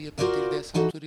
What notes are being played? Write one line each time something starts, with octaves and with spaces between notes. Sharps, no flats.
F4 F#4 A#4 C5 D5 F5
E3 D#4 F#4 A4